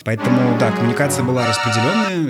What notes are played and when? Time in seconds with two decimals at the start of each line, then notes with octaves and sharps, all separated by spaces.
0.17 G3 G#3 C#4 D4
0.56 F#3 G#3 G#4
1.01 G2 C#3 F#3
1.36 D5 F#5 A#5 E6 F6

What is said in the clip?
Поэтому, да, коммуникация была распределенная,